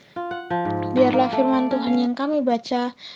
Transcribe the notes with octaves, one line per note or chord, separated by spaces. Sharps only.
F4
F#5
F3
G#2
G#2
A#3
A3
D5
C#4
F5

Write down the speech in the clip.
Biarlah firman Tuhan yang kami baca